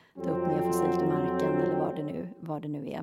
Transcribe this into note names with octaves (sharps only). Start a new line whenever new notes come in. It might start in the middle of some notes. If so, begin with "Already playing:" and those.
F2 F#3 C4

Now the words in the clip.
ta upp mer fossilt ur marken eller vad det nu, vad det nu är.